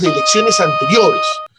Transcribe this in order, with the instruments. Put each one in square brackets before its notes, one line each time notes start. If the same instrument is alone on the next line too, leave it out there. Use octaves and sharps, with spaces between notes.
[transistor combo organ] D#5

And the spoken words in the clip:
de elecciones anteriores.